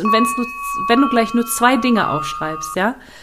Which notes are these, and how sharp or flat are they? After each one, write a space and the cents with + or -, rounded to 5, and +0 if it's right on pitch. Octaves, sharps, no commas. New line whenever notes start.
C#6 +25
E6 +40
D#6 -30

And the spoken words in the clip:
Und wenn's nur, wenn du gleich nur zwei Dinge aufschreibst, ja,